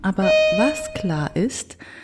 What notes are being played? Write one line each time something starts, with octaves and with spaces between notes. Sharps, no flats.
D#5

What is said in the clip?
Aber was klar ist,